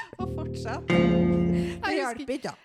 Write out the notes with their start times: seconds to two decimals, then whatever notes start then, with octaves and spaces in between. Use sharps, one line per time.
0.20 D#1
0.90 F#1 C#2 F3 C7